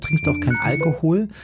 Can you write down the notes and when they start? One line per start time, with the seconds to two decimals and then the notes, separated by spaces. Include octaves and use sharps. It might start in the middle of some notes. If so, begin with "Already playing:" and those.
0.03 D7
0.23 F2 D4
0.50 A#5 F#6 C#7
0.65 D3 E4
0.81 B4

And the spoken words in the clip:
trinkst auch kein Alkohol.